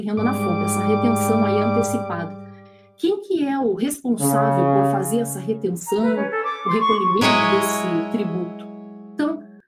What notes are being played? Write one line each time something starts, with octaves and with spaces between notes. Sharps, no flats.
G#2 G3 D6
C#3
A#5
B4
C#4
A4
D6
C6
C#6
F#3 G#3 E4 C#5 D#5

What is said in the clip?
renda na fonte, essa retenção aí antecipada. Quem que é o responsável por fazer essa retenção, o recolhimento desse tributo? Então,